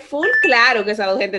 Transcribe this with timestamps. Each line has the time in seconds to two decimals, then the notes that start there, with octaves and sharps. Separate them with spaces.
0.23 A6
0.33 A6
0.44 E7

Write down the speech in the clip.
full claro que esas dos gente